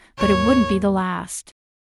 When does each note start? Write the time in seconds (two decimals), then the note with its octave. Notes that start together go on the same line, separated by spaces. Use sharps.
0.18 D#2 G#2 C#5